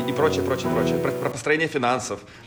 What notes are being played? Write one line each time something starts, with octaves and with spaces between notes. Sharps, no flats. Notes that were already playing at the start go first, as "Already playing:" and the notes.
Already playing: C3 F#3 B3 E4 B4
F#2
E2 C3 F#3 B3 E4 B4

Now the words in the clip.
и прочее, прочее, прочее, про, про построение финансов.